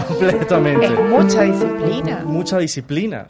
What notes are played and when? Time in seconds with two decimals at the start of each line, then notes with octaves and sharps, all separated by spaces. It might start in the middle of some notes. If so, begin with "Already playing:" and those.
Already playing: C4
0.11 A#4
0.33 A3
0.54 F4
0.75 A#3
0.97 A4
1.17 G3
1.39 E4
1.61 A3
1.82 E3
2.02 E3
2.25 D4